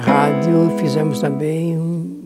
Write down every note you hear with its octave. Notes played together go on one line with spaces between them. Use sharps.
G#3 B3 C4 E4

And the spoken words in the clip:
rádio fizemos também um,